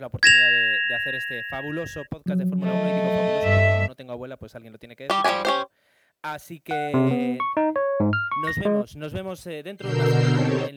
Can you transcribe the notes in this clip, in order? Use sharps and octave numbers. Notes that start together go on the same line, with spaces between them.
G#6 A#6 E7 F7
F3 F#3
A3 D#5
G2 E5
G3 G4
F3 G3 G#3 G4 G#5
C#4 G4 C5
F#5
C3
B3
C#6
D#4
C#5
G#2
F6
C#6
A#6
G#3
B2 D3 A#4 E6 G6 C7
C4 D#4 G4 A4 C#5